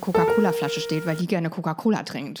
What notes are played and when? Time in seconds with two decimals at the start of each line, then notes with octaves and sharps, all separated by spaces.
0.14 A4
0.28 A#4